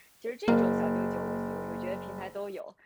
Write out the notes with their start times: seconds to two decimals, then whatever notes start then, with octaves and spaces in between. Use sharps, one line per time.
0.48 F#1 A#3